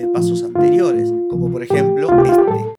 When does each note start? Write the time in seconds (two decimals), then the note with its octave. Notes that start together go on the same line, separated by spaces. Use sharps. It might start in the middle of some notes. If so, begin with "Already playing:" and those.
Already playing: F4
0.16 A2 F3 A3
0.55 G2 D3 A3 F4
0.94 A2 A3
1.32 D2 C3 F3
1.70 A2 F3 A3 G4
2.09 D2 C3 A3 F4
2.18 G4
2.29 F4
2.38 G4
2.48 A2 G3 A4